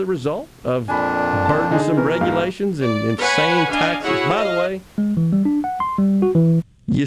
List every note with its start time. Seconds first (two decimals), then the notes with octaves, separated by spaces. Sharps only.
0.88 F2 A#2 D4 G#5 B5
1.45 A5
1.71 D3 D#4 G#4
1.97 B2 E3 A#4
2.21 B1 G#2 F5
2.83 D5
3.19 B4 C#5 F#5 G#5 B5
3.70 D4 D#5 F5 G#5
4.03 E4 F#4 G#4 C#5 F#5
4.36 D#5 F5
4.98 G#3
5.17 E3
5.33 G3
5.45 D4
5.64 F#5
5.80 C6
5.98 G3
6.22 F#4
6.35 E3